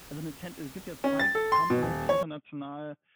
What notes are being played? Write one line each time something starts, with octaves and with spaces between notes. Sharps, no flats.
C#4
A6
A4
C6
B2
D#1
C#5